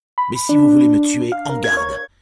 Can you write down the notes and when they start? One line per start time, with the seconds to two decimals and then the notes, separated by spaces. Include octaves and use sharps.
0.18 B5
0.49 D4
1.32 F5
1.49 A#4
1.64 G#6
1.77 C#5